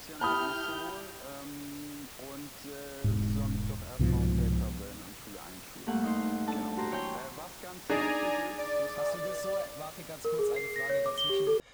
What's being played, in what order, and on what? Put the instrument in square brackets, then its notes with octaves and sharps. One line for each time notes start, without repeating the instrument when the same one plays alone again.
[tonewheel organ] E4 G4 G6 [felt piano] A5 B5 D#6 [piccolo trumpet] F6
[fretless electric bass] E1 G#2
C2 G#2 B2 F3
[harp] G2 A3 A#3 F#5
D#4 C5
D4 A4 A5
F#4 G4 C5 A#5
E3 C#5 G5 C6 G6
[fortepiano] D4 D#4 G#4 [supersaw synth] D5 G#5 A#5
[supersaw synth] D5
[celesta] A#4
G#4
C7
A#6
C#5
D6
G7
G4
A4